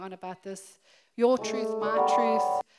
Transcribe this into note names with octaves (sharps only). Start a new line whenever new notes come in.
G#3 A3
D5 E5 C#6
G3 B3 A#4 F5
C#5